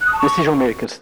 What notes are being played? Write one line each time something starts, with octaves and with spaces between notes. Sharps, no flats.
F#6
D#6
A5
C#6